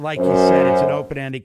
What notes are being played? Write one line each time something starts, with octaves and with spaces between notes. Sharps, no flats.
F#2 C5